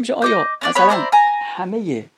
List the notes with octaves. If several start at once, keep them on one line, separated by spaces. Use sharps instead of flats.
D#5 D6 G6
C#4 D4 D5
B3 C#5 B5
E4 C5 D5 A#5
G#5 A#5